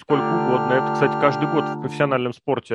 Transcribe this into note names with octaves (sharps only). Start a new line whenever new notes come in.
D3 A3 D4 F4 G4 A#5 F6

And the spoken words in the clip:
сколько угодно. Это, кстати, каждый год в профессиональном спорте